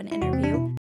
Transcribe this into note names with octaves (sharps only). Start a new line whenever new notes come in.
E4
E2 C3 E3 F#4
C4
D4
B2 E4